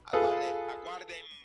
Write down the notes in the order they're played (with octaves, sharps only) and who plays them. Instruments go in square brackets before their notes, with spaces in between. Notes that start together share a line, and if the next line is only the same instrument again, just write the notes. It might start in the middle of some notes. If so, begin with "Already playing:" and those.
[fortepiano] F4 G#4 A4 B4 D#6